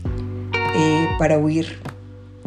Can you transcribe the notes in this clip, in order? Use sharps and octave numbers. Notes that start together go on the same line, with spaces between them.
F#4 A#4 A#5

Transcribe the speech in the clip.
eh, para huir